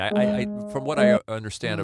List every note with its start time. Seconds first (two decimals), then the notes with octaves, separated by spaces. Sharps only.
0.11 G#3
0.97 G#3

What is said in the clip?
I, I, I from what I uh, understand Mm.